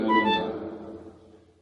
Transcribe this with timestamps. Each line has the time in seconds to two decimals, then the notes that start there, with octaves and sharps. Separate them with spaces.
0.08 B5
0.24 A5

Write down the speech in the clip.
volontà.